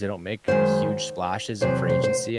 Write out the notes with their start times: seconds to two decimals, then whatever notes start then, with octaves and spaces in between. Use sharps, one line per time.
0.48 F#2 D#3 G#3 C5
1.61 E2 C3 F#3 C5
1.89 C5
2.04 C5